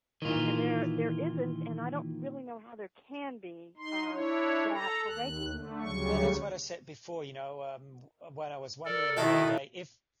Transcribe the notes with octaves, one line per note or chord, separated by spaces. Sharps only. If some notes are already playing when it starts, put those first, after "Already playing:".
A#2 D#3 E3 F4
D#4 C6
D4 E4 C#5
A4 A#5
D#2 F#6
D3 A3
D2 C#3 F#3 G3 C#6
A4 A#4 D5
B2 D#3 D#4 E4 A4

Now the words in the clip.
And there there isn't, and I don't really know how there can be uh, that for Reiki. Well, that's what I said before. You know, um, when I was wondering the other day, if